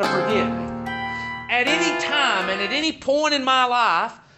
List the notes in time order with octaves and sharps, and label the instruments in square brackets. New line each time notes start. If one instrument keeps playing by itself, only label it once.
[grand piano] D3 G3 [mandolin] A#3 C4 [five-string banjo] G#4 A4 C5
[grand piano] D#2 A#2 D#3 [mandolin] E6
[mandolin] G5 [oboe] B5
[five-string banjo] E3 [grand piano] F3 [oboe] F4 [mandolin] G5 A5
[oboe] F5
[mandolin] B3 [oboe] F4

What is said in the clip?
to forgive me. At any time and at any point in my life,